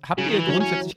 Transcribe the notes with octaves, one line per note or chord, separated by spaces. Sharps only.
C#3 F#3
D#3 E3
E3
F#3 C#4
C#4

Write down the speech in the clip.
habt ihr grundsätzlich